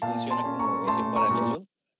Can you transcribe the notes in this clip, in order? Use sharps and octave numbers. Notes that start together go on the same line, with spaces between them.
A#2 F5 A5
A5 C6
C#4
A#5 C#6
A3 A5 C6
A#5 C#6
A#2